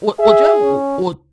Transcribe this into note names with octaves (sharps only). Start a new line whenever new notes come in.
G#4 E5
C#4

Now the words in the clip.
我我觉得我我。